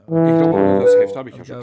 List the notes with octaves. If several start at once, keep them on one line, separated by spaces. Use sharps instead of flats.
E3
G2
B4